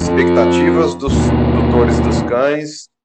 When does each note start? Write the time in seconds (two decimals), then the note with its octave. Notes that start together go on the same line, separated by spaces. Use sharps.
0.01 F2
1.08 D#2 G#2 B2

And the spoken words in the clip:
expectativas dos tutores dos cães,